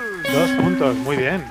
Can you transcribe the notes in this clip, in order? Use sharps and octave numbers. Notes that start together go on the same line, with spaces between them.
C4 C#5